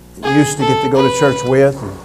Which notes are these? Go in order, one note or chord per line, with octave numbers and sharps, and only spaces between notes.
G#4
A4
B4